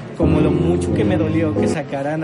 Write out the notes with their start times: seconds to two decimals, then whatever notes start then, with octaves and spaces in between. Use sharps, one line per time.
0.22 F2 C#3 F#3
0.89 G#2 D#3 G#3 C4
1.56 F3 G#3 B3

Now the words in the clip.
como lo mucho que me dolió que sacaran